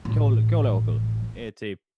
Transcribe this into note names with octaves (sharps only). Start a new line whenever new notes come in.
A1